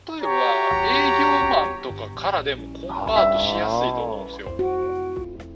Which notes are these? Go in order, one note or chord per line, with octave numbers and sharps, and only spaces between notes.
F#4 G4 C#5 A#5
E5
F#4